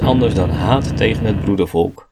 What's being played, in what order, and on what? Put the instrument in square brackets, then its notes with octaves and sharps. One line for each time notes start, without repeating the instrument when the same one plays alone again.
[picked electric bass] C2 F2 A#2 D3